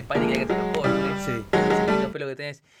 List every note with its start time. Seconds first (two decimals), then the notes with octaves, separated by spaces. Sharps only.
0.15 D2 D3 F3 G#3 A#3
0.50 F#3 G#3
0.84 C#2 C#3 E3 G3
1.53 D#2 D#3 F#3 G#3
1.70 F#3 G#3
1.88 G3 A3